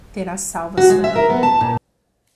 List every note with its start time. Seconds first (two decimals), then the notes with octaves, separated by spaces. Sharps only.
0.78 F#4
0.90 G#3
1.04 E5
1.16 A#4
1.30 B3
1.43 A5
1.61 A#2